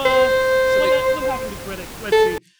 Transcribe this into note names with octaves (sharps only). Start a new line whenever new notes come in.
C5
A4